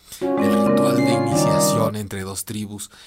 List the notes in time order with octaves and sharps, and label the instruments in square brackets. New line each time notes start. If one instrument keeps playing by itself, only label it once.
[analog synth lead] C#4 [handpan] F4 F#4
[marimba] G#3 C4 A#4 [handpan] C#4 [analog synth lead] D5
[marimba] C#3 C4 A#4 [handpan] A#3 D4
[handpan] C#4 [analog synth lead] C7
[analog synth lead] F4
[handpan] D#3 D#4 [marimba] G3 [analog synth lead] D5